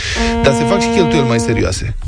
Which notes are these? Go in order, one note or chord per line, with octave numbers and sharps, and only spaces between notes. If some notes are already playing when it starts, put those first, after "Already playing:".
A#3